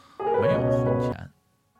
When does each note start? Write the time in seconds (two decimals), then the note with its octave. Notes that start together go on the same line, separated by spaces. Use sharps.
0.20 G#4
0.27 A#4
0.34 B4
0.42 C#5
0.50 C#2 B2 D#5
0.67 C#5
0.86 B4